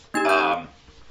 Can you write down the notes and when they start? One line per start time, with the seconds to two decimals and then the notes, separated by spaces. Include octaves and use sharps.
0.14 A#3 D#4 G4 G#6
0.29 G6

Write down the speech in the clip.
um,